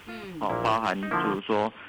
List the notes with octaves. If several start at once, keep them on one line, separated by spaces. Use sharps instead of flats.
F4
A#1 A#2 F#3 A#3 E4
D#4
D3 F3 A#3 E4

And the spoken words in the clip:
嗯，哦，包含就是说